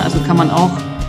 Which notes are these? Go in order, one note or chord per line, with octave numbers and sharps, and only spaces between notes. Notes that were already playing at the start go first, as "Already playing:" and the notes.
Already playing: C#3
D3
C#3
D3